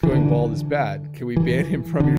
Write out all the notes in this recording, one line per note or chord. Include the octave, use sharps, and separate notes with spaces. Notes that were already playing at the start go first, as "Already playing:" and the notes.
E3
D3
E3
D3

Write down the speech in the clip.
going bald is bad. Can we ban him from your